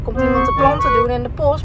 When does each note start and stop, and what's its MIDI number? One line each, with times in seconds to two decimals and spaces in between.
0.15 0.43 59
0.15 0.43 60
0.15 0.43 72
0.34 0.66 85
0.56 0.71 51
0.56 0.71 61
0.56 0.71 74
0.79 0.99 71
0.79 1.02 85